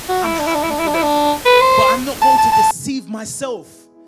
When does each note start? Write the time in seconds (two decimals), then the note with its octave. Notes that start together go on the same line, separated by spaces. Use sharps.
0.09 F#4
0.24 E4
0.39 D4
0.47 E4
0.55 D4
0.63 E4
0.71 D4
0.79 E4
0.87 D4
0.94 E4
1.03 D4
1.45 B4
1.61 C5
2.21 A5
2.38 A5
2.52 A5